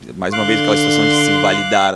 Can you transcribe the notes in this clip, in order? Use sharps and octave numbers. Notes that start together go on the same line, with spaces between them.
D3 F5 C6 D6 F#6